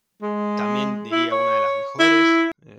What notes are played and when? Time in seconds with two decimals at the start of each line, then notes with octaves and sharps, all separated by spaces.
0.22 G#3
1.11 E4
1.32 C#5
1.99 E4